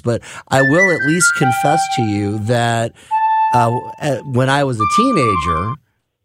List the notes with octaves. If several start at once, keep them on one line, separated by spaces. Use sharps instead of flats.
A6
B6
G6
F6
G5
A5
D6
D6
C6
D6